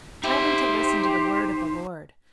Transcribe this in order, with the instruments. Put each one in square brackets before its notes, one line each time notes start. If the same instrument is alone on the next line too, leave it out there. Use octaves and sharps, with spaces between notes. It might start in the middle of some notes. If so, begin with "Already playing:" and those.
[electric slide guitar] D#4 E5 [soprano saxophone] G4 [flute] C5